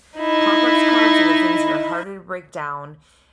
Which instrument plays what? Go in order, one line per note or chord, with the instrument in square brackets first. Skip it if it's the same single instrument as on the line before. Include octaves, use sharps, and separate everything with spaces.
[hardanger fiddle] D#4 E4